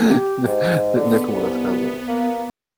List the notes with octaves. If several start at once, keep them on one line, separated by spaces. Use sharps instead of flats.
G4
G#2
D3 B3
C2
A#3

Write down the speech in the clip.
не- некому рассказывать.